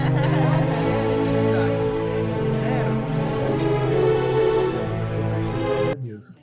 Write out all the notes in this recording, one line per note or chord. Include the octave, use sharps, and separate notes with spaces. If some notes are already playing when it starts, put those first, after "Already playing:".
Already playing: C3 D#3
C4 D#4
A2 E3 A3 C#4
A2 E3
A3
C3 D#3
C3 D#3 A3 C#4
E4 G#4
C3 E3 F#4 A4
F#4 A4
A2 E3
C3 E3 G#4 C5